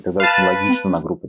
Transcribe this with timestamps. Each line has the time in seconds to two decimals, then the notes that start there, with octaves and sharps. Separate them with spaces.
0.20 B4 F5 A5